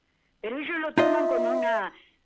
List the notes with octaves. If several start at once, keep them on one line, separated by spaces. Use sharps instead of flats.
D#4 F4 D#5 E5